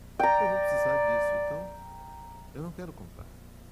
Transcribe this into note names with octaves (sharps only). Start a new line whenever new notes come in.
D5 G5 A#5